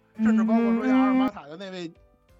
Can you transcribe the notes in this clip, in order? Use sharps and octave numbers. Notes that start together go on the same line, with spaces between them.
A3
A#3
C4